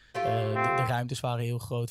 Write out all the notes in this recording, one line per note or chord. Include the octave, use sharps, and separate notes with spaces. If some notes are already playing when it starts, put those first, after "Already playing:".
A3 F4 G4
C4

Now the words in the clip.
Uh, de, de, ruimtes waren heel groot.